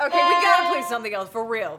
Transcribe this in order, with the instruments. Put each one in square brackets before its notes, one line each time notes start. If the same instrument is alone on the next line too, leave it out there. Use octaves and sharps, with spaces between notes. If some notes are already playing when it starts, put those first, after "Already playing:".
[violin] F4 F5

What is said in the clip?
Okay, we gotta play something else for real.